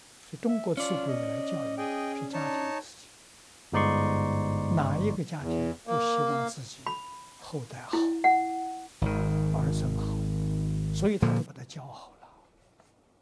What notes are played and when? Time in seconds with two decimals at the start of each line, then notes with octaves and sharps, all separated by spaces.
0.48 E5
0.77 C#4 F4 D5
1.08 D#5
1.78 G#4 D#5 G5
2.34 D4 D#4 C#5 A5
3.72 G1 G#2 D#4 D5 C6 C#6
5.40 E2
5.87 A#3
6.87 B5
7.93 E4
8.24 F#5
9.01 G#1 D#3
11.22 A#2 D3 F3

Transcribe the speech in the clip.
所以中国自古以来教育是家庭的事情。哪一个家庭不希望自己后代好，儿孙好，所以他都把他教好了。